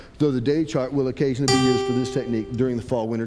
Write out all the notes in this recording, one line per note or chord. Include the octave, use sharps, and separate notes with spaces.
G4